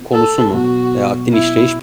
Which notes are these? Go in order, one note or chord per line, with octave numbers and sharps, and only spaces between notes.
A4
B2 F#3 B3 F#4
E4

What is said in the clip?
konusu mu? Veya aktin işleyiş